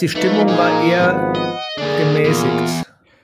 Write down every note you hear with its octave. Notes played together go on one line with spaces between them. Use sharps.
F3 A3 A#3 D#4 B4
F4 G#4 A#4
G#1 F3 B3 F#5
D#5
D3 A#3 D4 G#4 D5
E2 A#2 F4